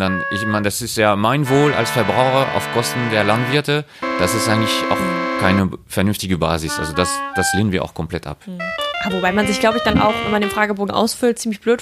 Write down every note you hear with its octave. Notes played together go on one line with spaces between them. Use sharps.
C#5
D3 A3 A4 B4
C4 E4 C5 C#5
D4
C#4
G5
E5
D5
F5
A#4
G3
C4
D#5
C4
A#3
G4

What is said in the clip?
Dann, ich meine, das ist ja mein Wohl als Verbraucher auf Kosten der Landwirte. Das ist eigentlich auch Mhm. keine vernünftige Basis. Also das, das lehnen wir auch komplett ab. Ah, wobei man sich, glaube ich, dann auch, wenn man den Fragebogen ausfüllt, ziemlich blöd